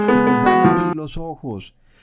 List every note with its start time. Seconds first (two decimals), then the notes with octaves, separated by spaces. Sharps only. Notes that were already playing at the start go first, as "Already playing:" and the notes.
Already playing: G#3
0.08 B3
0.27 B3
0.46 F#4
0.64 F3